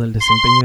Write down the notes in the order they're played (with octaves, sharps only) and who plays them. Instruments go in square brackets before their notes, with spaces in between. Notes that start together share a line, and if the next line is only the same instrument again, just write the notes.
[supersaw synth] C6